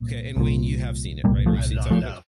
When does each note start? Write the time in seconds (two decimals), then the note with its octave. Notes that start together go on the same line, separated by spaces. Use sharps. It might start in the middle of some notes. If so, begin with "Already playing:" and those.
Already playing: C2 A#2
0.37 C2 A#2
1.24 C2 A#2 G3 A#3
1.46 F3 A3
1.91 F3 A3